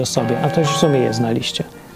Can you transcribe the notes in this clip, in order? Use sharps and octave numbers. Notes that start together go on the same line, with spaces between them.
E2 C#5 G5
D3 C#6